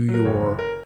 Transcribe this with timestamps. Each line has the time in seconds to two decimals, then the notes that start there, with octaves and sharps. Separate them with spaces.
0.08 F#3
0.14 A#4
0.25 F#1 C#5
0.42 F#1
0.59 A#4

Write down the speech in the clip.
your